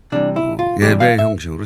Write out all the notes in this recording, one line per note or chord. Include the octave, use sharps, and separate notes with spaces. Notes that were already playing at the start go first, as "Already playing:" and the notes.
C3 E3 G3 D4
E4
F4
C3 E3 G3 G4
F5
E5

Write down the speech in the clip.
어, 예배 형식으로